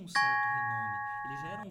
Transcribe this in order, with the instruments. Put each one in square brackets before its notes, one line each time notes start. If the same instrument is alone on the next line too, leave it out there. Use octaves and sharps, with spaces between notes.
[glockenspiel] G#5 C#6 G#6 A#6